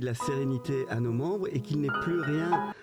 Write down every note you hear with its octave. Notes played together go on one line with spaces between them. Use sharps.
B3 B5 D#6
F3
F3
G#3
F6
C#3 D#6 F#6
F#6 A#6
G#3
G#5 B5